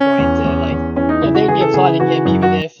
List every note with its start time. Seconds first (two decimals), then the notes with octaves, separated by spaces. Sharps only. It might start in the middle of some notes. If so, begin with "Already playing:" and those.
Already playing: C#4
0.18 E2
0.45 E2
0.71 E2
0.96 E3 C#4
1.09 D#4
1.22 C#3 E4
1.35 F#4
1.48 E3 G#4
1.61 A4
1.74 C#3 G#4
1.87 E4
2.00 E3 F#4
2.25 F#2
2.42 F#4